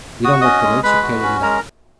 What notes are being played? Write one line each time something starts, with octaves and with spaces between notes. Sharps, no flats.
F#4 D#6
C#6
C#4 D#5 D#6
G#3
G#3 B4 B5
F#4
C#4
G#3 A#4 A#5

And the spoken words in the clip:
이런 것들을 체크해야 됩니다.